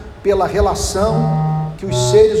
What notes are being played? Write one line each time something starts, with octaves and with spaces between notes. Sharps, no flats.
D#3
B2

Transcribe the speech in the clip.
pela relação que os seres